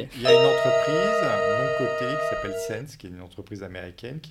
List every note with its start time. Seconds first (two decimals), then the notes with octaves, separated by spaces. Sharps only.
0.25 A#4 D#5 E5